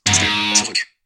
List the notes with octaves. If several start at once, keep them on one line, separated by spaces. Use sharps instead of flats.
G#2
E2
G#2